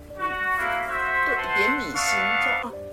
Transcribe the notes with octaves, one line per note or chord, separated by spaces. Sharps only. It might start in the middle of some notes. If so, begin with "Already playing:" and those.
F#4
A#3 E4
F#4 C5 E5
B4 C5 E5 F#5 A5 C6
B3 D4 B4 E5 F5 C#6